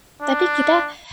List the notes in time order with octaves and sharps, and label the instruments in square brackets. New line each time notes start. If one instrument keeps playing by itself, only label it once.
[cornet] D4